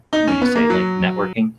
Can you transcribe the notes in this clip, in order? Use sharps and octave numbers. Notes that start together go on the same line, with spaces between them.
D#4
C#4
B3
A#3
F#3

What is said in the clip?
what do you say, like networking.